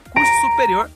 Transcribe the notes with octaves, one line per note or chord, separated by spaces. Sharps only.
A#5 A#6 D7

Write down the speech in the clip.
curso superior